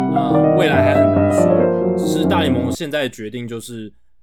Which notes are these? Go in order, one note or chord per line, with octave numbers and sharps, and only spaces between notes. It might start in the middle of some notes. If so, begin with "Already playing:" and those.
Already playing: C3 G3 F#5
D#3
F5
D#3 D5
D#5
D#3
G2 E5
D#5
G2 E5
G2 D#5
D#5
F3 D5
C#5
A#3 C5
F#3
D#3
F#2
C3